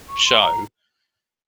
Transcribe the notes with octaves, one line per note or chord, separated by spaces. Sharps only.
C#6
C6
A#5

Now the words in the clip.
show